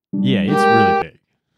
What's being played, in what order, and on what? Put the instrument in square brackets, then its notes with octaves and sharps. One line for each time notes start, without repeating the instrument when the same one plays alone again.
[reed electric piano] G3 D4
[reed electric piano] G#3 A#4 [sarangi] G4